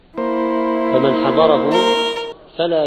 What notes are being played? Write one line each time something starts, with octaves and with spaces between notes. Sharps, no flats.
A#3 E4 C5
A#4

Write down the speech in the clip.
فمن حضره فلا